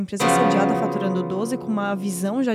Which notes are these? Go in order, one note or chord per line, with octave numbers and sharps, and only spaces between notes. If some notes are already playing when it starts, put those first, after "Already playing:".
C#3 F3 F#3 B3